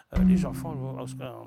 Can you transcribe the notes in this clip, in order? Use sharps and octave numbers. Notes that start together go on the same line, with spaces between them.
F#3
C3